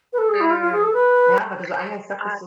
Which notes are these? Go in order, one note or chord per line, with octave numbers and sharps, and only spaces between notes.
B4
A4
G#4
E4
F4
F4
G#4
A4
B4